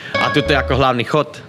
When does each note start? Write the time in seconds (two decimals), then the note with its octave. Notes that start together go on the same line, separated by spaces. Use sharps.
0.14 C#5
0.46 D#2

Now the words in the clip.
A tu je ako hlavný chod.